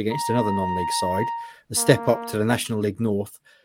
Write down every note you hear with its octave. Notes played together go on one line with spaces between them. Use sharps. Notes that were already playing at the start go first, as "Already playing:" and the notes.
A#5
A#3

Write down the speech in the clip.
against another non-league side. A step up to the National League North,